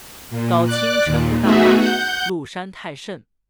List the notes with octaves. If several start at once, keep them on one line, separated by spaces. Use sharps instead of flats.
A#2
D5 D6 F#6
D#2 A#2
A3 B3 D#4 F#4 G#4 E5
F#5 G6